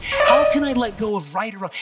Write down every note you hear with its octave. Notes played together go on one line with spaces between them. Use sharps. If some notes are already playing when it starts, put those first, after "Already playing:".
C#5
D5
D#5